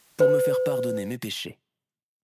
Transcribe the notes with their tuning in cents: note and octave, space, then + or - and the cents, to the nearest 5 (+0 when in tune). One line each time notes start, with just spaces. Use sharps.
B4 +45